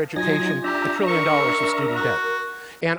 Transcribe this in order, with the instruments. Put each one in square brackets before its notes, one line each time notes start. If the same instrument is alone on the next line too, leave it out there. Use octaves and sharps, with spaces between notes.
[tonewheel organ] F#3 D#4 A#6 [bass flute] F4 [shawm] G#5
[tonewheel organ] D4 E5 A#5 [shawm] G4
[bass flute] A#4 [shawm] C#6
[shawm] F#4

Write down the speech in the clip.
education a trillion dollars of student debt. And